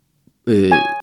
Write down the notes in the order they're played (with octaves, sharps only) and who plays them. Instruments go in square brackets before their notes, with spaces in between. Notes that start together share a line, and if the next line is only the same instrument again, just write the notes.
[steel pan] G#5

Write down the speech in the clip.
e,